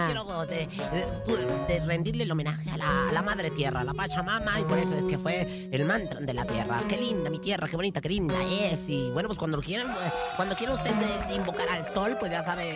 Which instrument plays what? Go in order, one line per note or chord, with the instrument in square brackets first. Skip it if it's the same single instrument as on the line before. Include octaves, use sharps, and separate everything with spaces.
[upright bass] B3
G#3
[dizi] C#5
[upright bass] F#3 [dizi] D#5
[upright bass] B2
[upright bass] C#3 [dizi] D#5
[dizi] B4
[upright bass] F#2
[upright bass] G#2 [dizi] C#5
[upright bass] B2
[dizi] D#5
[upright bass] C#3
D#3
[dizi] C#5
[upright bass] F#3 [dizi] B4
[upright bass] G#3
F#3
[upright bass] D#3 [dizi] G#4
[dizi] F#4
F#4
G#4
F#5
[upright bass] C#3 [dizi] D#5
[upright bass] D#3
[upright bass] F#3 [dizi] B4
[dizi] F#4
D#5
C#5
D#5
D#5
G#4
B4
[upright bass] F#3
[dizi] D#5
[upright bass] G#3 [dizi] C#5
[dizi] F#4
[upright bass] F#3
[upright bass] G#3 [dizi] G#4
[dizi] B4
[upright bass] F#3
D#3
[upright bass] F#3 [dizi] C#5
[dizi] D#5
B4
B4
[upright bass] D#3 [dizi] C#5
[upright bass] G#3
[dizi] G#4
[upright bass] G#3
G#3
[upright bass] F#3 [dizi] B4
[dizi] G#4
B4
G#4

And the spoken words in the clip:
¿no? Quiero de, de- tu- de rendirle el homenaje a la, a la madre tierra, a la Pachamama, y por eso es que fue el mantra de la tierra. Qué linda mi tierra, qué bonita, qué linda es. Y bueno, pues cuando quieran, eh, cuando quiera usted eh, invocar al sol, pues ya sabe.